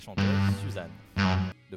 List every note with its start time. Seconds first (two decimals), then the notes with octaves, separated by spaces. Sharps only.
0.18 G2
1.17 G2
1.25 F#2